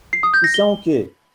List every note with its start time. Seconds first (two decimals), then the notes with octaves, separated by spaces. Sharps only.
0.13 C7
0.23 D#6
0.34 G6
0.44 A#6
0.54 G7